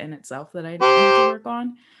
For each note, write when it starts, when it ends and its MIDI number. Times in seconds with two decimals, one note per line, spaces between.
0.82 1.27 67
0.82 1.27 72